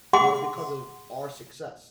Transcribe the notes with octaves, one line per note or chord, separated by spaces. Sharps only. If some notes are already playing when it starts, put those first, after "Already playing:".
G#4 F#5 C6 D6